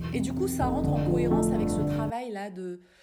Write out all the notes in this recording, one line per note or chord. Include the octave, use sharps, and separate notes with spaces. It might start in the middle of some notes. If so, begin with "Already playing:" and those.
Already playing: B1 E2
C3
D#3
F1
D3
F3
A3
G2
D3